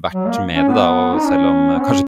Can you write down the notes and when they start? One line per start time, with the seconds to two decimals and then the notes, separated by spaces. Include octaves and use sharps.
0.13 F#3
0.27 A#3
0.55 C#4
0.68 B3
1.14 D#4
1.26 C#4
1.75 B3
1.81 C#4